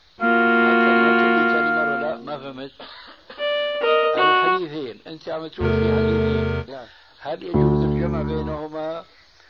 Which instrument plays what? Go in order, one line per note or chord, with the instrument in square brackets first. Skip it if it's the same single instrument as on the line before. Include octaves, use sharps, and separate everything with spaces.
[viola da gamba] A#3 F4 F#4 [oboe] F5
[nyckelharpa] D5
A#4 D#5
F#4
[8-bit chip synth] E2 C3 A#4 [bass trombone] A3
[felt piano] D2